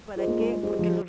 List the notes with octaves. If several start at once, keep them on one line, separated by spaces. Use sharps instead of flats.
F4 G#4 C5 D#5
A#3
G#3
G3
G3 F4 G#4 C5 D#5
F3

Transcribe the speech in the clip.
para qué, porque en los